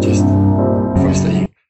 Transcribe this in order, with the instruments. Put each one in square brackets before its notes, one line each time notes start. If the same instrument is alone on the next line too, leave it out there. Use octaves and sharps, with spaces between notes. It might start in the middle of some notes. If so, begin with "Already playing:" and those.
Already playing: [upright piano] C2 A#2 G3 C4 D#4 [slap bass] G2
[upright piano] C2
A#2 G3 C4 D#4
[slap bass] F#2 [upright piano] C#3